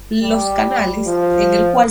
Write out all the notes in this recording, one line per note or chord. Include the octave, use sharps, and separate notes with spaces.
G3
F3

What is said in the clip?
los canales en el cual